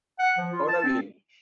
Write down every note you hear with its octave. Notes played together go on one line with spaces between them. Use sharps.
F#5
F3
F4
A5
C4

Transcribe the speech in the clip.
Ahora bien,